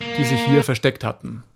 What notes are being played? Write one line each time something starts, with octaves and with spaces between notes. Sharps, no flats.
A#3